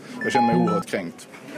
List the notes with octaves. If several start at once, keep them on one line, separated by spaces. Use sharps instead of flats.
A6
G#5
F3
E6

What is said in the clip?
jag känner mig oerhört kränkt.